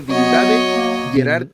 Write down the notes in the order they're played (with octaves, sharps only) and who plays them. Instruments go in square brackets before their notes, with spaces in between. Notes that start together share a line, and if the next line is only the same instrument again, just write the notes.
[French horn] F#3 [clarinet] B3 [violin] C#5 D#5
[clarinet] A#3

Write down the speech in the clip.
Dindade, Gerard